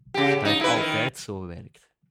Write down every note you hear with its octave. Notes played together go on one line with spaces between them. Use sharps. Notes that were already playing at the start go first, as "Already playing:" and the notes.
C#3 G4
D#4
E4 B4
D#3